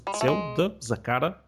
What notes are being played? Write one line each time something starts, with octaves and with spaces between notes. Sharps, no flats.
G3
G#3
A3
G#3